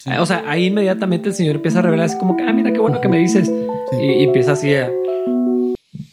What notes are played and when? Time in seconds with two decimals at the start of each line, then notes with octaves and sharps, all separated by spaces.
0.12 A3
0.31 A4
0.50 D5
0.71 E4
0.91 A3
1.10 G4
1.30 D5
1.50 E4
1.69 A3
1.90 G4
2.09 F#5
2.30 E4
2.49 A3
2.69 B4
2.89 F#5
3.09 E4
3.29 A3
3.48 B4
3.69 A5
3.88 C5
4.09 F#4
4.28 E5
4.47 A5
4.68 C5
4.87 F#4
5.08 E5
5.27 B3
5.47 F#4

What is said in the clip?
O sea, ahí inmediatamente el Señor empieza a revelar así como que, ah, mira qué bueno que me dices. Y, empieza así a...